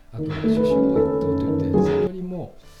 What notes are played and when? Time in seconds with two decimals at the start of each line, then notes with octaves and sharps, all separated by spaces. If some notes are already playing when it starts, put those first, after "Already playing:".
0.18 D#3
0.44 A3
0.57 B4
0.70 C#4
0.96 D#3 A4
1.22 F#2
1.48 D#3
1.74 F#3 G#4